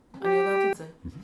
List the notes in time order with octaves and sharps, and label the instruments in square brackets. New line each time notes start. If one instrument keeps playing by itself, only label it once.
[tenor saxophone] G4